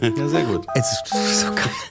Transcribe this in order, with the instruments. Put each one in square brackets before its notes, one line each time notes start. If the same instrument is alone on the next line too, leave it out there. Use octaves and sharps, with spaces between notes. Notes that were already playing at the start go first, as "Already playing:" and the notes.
[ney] E4
[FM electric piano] F4 F5 C6
[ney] E5 [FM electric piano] G5 D#6
[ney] G#3 [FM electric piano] B4 G5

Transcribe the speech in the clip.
ja, sehr gut. Es ist so geil.